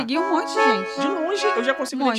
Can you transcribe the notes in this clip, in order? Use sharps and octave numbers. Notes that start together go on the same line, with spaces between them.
C#4 E4
A4 C#5 G#5
C#4 E4
F#4 C#5 G#5